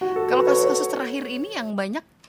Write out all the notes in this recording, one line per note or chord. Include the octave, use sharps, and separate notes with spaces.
F#4
A4
B4
C#5
C#5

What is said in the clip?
Kalau kasus-kasus terakhir ini yang banyak